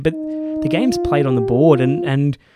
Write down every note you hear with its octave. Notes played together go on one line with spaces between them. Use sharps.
D#4
F4
G4
F4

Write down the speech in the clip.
But the game's played on the board, and, and